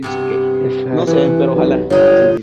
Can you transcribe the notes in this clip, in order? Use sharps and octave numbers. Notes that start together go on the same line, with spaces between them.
G2 C3 B3
G2 E3 F#5
B1
G1 F3 D#4 C#5 D#5